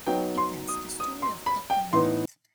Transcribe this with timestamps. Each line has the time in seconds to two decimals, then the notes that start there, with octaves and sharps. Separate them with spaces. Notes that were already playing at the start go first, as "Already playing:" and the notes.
0.07 F#3 B3 D#4 G5
0.37 C6
0.68 D#6
1.00 D#6
1.22 C6
1.46 B5
1.70 G5
1.93 A2 E3 B3 D#4 C6